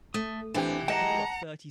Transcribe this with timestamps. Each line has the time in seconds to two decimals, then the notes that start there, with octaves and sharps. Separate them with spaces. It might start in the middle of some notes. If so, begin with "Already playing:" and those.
0.14 A3 D#6
0.54 D3 E3 C4 G4
0.88 G#3 D#5 F#5 G5 A5 A#5